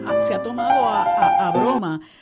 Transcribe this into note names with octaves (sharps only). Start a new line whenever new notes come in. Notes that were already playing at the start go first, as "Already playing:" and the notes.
Already playing: A2 G3 C4
D5
F5
G5
B5
A5
F5
G5
B2 B3 A5